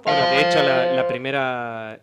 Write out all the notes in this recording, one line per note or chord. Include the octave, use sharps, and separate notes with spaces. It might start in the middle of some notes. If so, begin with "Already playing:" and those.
C5 F5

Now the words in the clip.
poco de hecho, la, primera,